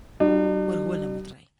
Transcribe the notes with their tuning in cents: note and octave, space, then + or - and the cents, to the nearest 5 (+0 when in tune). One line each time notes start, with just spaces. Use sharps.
G3 -45 D4 +45 F4 +20